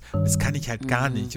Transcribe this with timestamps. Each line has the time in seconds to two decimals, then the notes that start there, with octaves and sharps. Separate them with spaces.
0.14 G2 D#3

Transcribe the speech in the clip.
Und das kann ich halt gar nicht.